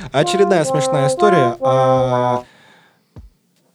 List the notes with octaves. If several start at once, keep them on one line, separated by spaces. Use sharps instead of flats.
F4
C4
F4
C4
B2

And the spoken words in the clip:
Очередная смешная история о...